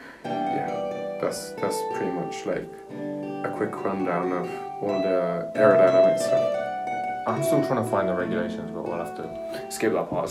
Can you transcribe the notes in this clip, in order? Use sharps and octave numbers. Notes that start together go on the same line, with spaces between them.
E3 G3 B3 D4 G5
F#5
D5
D5
B4
A4
G4
D3 G3 B3 D4
G4
F#4
G4
F#4
F#4
G4
E5
C3 G3 D4 E5
E5
E5
C5
D5
E5
D5
F#5
F#5
F#5
F#4
E4
F#4
E4
B2 F#3 A3
F#4
E4
G4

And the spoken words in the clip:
Yeah, that's that's pretty much like a quick rundown of all the aerodynamic stuff. I'm still trying to find the regulations, but we'll have to skip that part.